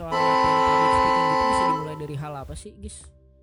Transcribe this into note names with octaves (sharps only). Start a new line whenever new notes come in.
C4 A4 B5